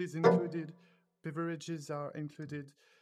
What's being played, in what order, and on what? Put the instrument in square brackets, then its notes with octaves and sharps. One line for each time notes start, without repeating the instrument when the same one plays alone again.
[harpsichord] C3 F3 F#3 A#3 D4 B4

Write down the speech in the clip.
is included, beverages are included,